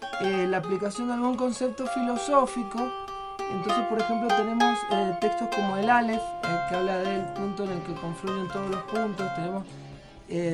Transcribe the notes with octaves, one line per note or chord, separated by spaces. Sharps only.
C#5 G5
F5
G5
G#4
G#4
G#4
C#5
C#5
G4 F5
G4
G4
G4
G4
G4
F4 D#5
F4 F5
G#4 G5
G#4 G#5
F4
F4
C5 G5
F4
F4
C5 F5
C5
F4
G4
G4
C5
C5 D#5
F5
G4
D#5
C5
F5
C5 F5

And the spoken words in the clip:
eh, la aplicación de algún concepto filosófico. Entonces, por ejemplo, tenemos eh, textos como el Aleph, eh, que habla del punto en el que confluyen todos los puntos. Tenemos